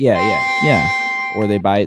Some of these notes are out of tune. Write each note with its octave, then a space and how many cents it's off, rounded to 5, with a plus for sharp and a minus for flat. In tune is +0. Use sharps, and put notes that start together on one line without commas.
G5 +0 C6 +0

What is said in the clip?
Yeah, yeah, yeah. Or they buy.